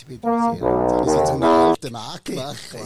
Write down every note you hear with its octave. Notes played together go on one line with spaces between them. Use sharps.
A#3
B1
D#2
E2